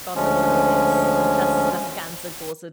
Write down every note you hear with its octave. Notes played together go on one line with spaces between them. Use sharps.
D2 F3 G#3 C#4